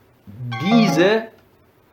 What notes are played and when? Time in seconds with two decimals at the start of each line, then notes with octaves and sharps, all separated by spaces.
0.52 G5 C#6 C7
0.71 E3 F5
0.88 C#4